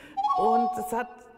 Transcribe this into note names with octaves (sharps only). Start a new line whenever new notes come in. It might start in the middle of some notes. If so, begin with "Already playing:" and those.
G5
G#5
C#6
F#5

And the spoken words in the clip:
Und es hat